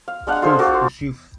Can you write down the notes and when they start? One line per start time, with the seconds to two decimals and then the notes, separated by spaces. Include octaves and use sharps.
0.08 F5
0.27 G#3 D4 F5 F#5
0.42 F4 G#4 A4 C5
0.59 F#4 A4 F5 D6
0.74 C6